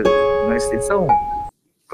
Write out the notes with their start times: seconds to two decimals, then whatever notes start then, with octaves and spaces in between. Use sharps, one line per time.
0.05 G#4 C#5
1.09 G#5